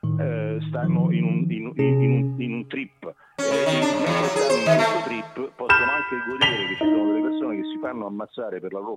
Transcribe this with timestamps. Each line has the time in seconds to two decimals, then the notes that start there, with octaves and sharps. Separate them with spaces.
0.03 A2 D#3
0.83 D#3 F3
1.79 C3 C#4 G#4
3.38 C#4
3.51 C#3
3.66 D#3
3.82 D4
3.93 G2
4.06 E2
4.22 F#3
4.36 G#4
4.50 C5
4.66 D#3
4.79 A3
5.69 B5 F6 G6 E7
6.41 B6 F7 G7
6.81 D#4